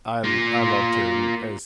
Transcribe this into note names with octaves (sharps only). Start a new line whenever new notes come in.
A#3 F4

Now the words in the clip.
I I loved him as